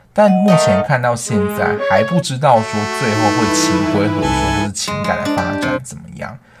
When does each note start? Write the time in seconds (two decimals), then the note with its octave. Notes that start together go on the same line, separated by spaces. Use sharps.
0.24 D#5 F#5
0.48 D#3 A3 D#4
1.29 G#3
1.80 C#5
2.55 A3 F#4
3.14 E3 D#4 E4 B4
3.47 G2 D#4
4.22 C2 C4 A4 G#5
4.88 G#3
5.04 G#3
5.25 D4
5.38 G4
5.62 C3